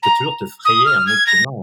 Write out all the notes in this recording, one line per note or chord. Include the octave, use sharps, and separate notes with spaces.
A#5
D#6
F6
G#6
A#6